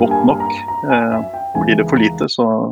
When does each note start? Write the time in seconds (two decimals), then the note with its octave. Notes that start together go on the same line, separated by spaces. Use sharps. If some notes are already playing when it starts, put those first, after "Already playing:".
Already playing: G2 G3 A#3
0.11 G#5
0.40 A#5
0.68 A#5
0.90 G#5
1.11 E5
1.34 G5
1.54 D#2 C#3 E3 G#3 G#5
1.97 A#5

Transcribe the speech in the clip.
godt nok. Eh, blir det for lite, så,